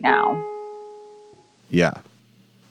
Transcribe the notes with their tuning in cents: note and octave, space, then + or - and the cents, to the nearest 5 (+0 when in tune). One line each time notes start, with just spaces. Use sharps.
G#4 +15